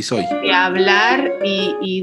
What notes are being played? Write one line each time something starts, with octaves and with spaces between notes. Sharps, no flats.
F5
D4
C#4
F#4
F#5
F4
C#5
D5
G#4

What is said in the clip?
soy. de hablar y, y,